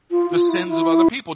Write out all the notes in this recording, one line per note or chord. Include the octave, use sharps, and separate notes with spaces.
F4
F4
E4
E4